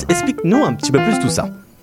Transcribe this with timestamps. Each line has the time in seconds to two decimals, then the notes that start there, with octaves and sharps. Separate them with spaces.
0.09 D3 F4
0.23 D4
0.38 A4
0.53 A3 G4
0.68 D3
0.83 D4
0.97 E3 F4
1.13 C4
1.28 E3
1.43 G3